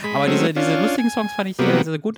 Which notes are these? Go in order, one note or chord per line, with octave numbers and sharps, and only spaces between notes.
G#3 B5
F#3 G#3 A3 C4 C#4
C#4 D4 F4
G#5
C3 F#3 G3 A#3 B3